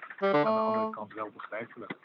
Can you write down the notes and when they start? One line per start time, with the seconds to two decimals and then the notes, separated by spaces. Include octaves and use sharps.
0.22 G3
0.34 D3
0.45 A3